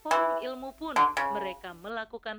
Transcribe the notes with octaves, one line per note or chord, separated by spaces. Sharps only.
E3
D3
C#3